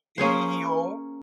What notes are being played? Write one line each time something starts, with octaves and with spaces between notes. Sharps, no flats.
A#3 C#4 G#4 C5